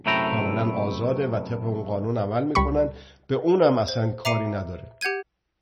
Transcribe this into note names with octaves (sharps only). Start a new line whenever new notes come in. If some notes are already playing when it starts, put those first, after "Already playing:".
F#2 C3 A3 E4 G5 A#5
C#2 G3 B5 C#6
C5
E5 A#5 D6 C7 C#7 D#7
G4 F#5 G6 G#6 D#7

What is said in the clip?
کاملا آزاده و طبق اون قانون عمل می‌کنن. به اونم اصلا کاری نداره.